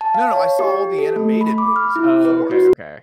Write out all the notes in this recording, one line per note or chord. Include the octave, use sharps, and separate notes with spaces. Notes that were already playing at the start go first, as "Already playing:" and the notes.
A5
F5
C#5
G4
A4
A3
B5
D6
F6
E4
B4
F#4